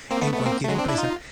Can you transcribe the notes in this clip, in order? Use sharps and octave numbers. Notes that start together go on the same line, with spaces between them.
A#3 C4
A3 B3
A3 B3
A#3 C4
A3
F#3 G#3
C4 D4
D4 E4
D#4 F4